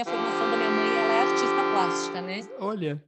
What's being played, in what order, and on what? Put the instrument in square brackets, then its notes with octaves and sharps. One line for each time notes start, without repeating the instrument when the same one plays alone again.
[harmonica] D3 F3 G4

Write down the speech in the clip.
a formação da minha mãe, ela é artista plástica, né? Olha.